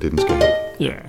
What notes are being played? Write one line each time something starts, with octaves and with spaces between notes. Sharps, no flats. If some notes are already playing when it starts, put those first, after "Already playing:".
G4
F4
D#5